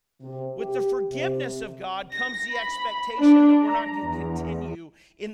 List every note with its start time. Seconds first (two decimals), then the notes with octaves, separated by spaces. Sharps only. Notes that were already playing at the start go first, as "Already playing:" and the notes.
0.21 C3
0.58 G4
1.10 C3
2.13 A#6
2.53 B5
3.18 D4
3.63 A#5
4.07 E2